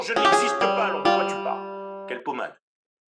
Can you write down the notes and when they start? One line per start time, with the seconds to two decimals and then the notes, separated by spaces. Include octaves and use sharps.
0.16 C#4 G#4
0.25 G4
0.32 G#4
0.61 G3
1.05 G3 F4